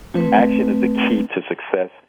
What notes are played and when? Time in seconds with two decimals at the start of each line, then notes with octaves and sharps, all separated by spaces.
0.14 A3 C4 B4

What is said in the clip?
Mm-hmm. Action is the key to success